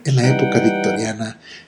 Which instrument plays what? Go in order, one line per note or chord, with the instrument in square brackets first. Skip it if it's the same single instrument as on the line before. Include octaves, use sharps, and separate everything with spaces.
[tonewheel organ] E3 G3 D#4 F#5 G5